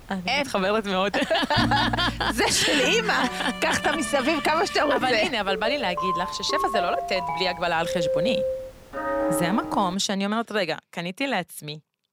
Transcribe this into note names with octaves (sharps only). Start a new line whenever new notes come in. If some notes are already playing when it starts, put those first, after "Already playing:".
A1 A#2 A#3 D4
F3 A3 B4
F4
F#3 D5 F#5 B5
C#2 A3 E5
B2 D3 D#4 F4
A4
D5
C6
A5
G4
F5
B5
G#5
C5
C#3 D#4
D#3 E4